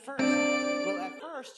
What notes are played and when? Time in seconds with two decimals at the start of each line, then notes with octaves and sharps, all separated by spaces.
0.19 C4 D4 D5 D7